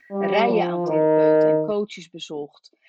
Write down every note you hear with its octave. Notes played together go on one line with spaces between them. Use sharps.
G3
F3
D#3